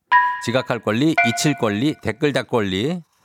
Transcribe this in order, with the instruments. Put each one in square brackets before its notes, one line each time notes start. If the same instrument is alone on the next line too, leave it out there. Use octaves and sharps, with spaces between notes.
[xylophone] B5 G#6 A#6
F5 F#6 C7 D7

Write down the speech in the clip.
지각할 권리, 잊힐 권리, 댓글 달 권리.